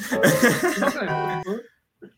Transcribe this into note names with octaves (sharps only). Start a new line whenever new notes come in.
A4 C#5 D#5
C5
D#3 F#4 G5 B5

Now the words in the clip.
Okay, what the fuck?